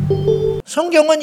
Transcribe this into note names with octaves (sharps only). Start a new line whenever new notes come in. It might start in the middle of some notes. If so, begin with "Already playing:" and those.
Already playing: G2 D3 F#3
G4
A4